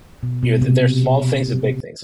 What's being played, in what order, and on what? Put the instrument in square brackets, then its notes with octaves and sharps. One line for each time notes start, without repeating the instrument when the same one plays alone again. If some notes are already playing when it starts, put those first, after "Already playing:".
[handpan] B2
B2
C3